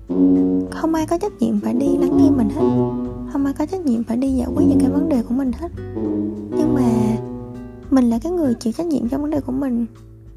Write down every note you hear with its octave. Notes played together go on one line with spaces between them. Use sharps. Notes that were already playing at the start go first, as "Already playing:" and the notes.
F2
F#2
A2
A2
F3
F3
C#3
B2
F2
F#2
A2
G#2
B2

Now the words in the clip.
không ai có trách nhiệm phải đi lắng nghe mình hết. Không ai có trách nhiệm phải đi giải quyết những cái vấn đề của mình hết. Nhưng mà mình là cái người chịu trách nhiệm cho vấn đề của mình.